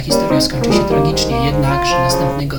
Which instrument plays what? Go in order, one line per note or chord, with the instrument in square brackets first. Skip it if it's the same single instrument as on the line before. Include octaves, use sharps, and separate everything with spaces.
[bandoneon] G3 [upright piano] A#3 C#4
[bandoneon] G#2 [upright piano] C4 D#4
[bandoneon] G#2
[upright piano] A#3
[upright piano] F3 G#3 [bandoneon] G3
[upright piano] D#3 G3 [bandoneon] A#3
[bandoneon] G#2
A#3
G#2
F4
F3
C#3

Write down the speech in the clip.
historia skończy się tragicznie, jednakże następnego